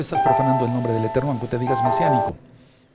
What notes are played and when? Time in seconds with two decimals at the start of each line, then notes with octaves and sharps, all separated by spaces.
0.15 G5
0.26 E5 A5
1.67 G5 C6
1.84 E5 A5
2.01 D5 G5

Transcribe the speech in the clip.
¿Estás profanando el nombre del Eterno, aunque te digas mesiánico?